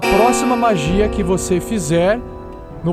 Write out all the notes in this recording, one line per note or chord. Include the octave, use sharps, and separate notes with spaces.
A#3 C4 F#4